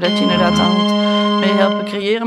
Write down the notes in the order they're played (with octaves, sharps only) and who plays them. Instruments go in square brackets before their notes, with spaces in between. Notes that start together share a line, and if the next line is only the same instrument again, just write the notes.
[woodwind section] G#3 [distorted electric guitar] C6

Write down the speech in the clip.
dat je inderdaad Mhm. aan het meehelpen creëren.